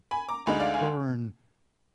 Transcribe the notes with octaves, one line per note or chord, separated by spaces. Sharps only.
G#5 B5
A#5 D6
D2 D3 G#3 D#4 G#5 B5
D5 F5
F5 G#5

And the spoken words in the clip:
burn